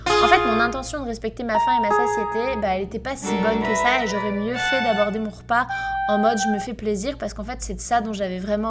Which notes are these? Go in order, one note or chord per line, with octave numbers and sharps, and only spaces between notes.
F4 G#4
A#5
G#4
G3 G#3 D4 F#4 A4 A#4
A#4 B4 E5 A#5 B5
D5
F#5 A5 F#6
G5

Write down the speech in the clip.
en fait mon intention de respecter ma faim et ma satiété, bah elle était pas si bonne que ça et j'aurais mieux fait d'aborder mon repas en mode je me fais plaisir parce qu'en fait c'est de ça dont j'avais vraiment